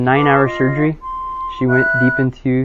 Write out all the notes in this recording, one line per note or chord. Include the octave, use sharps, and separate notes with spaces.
B4 F5 A5 D6
F4 D#5 F5
C6
E5 B5 F#6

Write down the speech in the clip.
nine-hour surgery. She went deep into